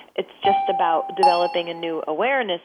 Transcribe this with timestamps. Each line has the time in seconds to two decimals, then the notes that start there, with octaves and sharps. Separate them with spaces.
0.45 G5
1.23 G#5